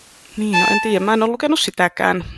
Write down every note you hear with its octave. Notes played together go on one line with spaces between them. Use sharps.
A5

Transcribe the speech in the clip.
Niin, no en tiedä, mä en ole lukenut sitäkään.